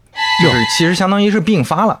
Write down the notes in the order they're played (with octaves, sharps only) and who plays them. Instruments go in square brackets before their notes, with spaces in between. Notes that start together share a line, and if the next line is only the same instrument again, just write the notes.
[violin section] G#5 A5 B5 B6 C7